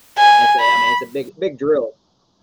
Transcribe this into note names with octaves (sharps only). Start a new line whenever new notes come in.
G#5
B5